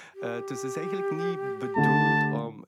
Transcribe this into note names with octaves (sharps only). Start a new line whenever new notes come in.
G4
D3 A3 A5